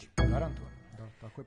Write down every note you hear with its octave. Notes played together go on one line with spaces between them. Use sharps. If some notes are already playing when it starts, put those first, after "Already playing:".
B1 A2 C3 E3 G#6 C#7